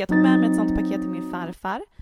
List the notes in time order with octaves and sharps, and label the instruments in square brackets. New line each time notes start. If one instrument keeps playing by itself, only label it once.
[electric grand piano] F#3 C4 D#4 A6